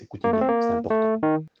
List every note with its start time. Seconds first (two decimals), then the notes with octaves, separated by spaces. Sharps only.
0.24 A#3
0.33 A3
0.41 C4
0.49 A#3
0.90 A3
1.23 D#3